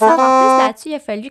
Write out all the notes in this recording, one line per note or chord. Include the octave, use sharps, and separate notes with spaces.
A3
E4
C4